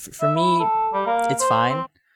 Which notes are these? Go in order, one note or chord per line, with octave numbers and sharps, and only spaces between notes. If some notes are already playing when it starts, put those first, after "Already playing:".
E5
E4
A4
G3
A#3
C5
C4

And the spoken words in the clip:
for me, it's fine